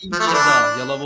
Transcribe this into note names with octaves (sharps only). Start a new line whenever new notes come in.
F3
A3
E3
D4